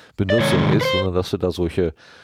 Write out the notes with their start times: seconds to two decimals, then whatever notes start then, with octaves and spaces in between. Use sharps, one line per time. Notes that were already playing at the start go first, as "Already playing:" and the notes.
0.30 D5
0.40 C3 D#3 G#3 C#5
0.81 B4
0.85 C5